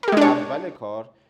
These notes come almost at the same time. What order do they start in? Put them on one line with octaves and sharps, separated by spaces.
A#4 G4 G#3 D4 C#5